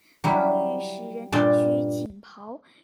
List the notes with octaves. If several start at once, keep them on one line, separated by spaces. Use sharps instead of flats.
F#3 G3 E4
G2 A#2 D5 C6